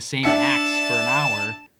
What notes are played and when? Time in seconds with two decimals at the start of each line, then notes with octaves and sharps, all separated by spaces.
0.23 D4 E5 A5 C#7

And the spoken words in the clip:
same axe for an hour.